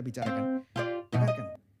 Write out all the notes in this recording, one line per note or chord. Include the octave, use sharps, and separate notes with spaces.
C4 F5
F4 G4 D5
F#2 B2 D#4
D#5